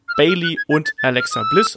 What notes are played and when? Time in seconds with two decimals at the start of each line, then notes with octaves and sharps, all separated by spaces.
0.09 F6
0.15 E6
0.28 F6
0.43 F#6
0.57 G#6
0.71 G#6
0.85 A6
0.98 A6
1.19 F6
1.31 D#6
1.40 E6